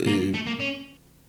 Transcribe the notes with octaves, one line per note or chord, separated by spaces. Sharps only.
A#3
A3
A#3
C#4